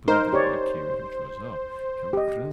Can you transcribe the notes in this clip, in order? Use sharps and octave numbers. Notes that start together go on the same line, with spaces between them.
D#4 A#4 C5
G4 C#5 D5
G4 D#5